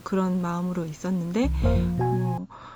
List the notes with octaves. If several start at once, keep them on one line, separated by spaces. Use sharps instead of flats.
C2
G1 F2 A#3 A#4 C5 F5
F3
B2 F#4 G#5